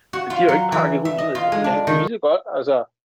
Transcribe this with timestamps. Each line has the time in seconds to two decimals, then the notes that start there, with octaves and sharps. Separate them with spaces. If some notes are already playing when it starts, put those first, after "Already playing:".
0.13 F#4
0.30 F4
0.48 F#3
0.72 E3
1.05 E5
1.18 D#5
1.35 F4
1.52 G#3
1.64 D4
1.87 D#3